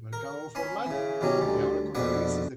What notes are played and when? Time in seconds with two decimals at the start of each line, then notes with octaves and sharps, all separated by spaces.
0.13 A#4
0.55 C#4 G#5 B5 C6
0.86 C#3 E3
1.21 B2 E3 F#3 C#4 G4
1.41 D2 G3
1.95 A#1 F2 B2 D4 B4 F#5